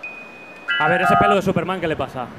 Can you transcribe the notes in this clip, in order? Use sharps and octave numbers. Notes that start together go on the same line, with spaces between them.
D#7
F6 G6 G#6 B6 E7 F#7
F#5 F#6 G#6 E7
F5 G5 D#6 F6